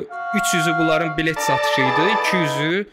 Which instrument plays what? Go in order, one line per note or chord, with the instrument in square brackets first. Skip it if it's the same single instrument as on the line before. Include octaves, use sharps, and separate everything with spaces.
[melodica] F#4 [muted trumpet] F5
[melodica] D4 A#5 [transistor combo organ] A4 D5 A5
[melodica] B3 E4 D#5 [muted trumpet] G#4
[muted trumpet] D#4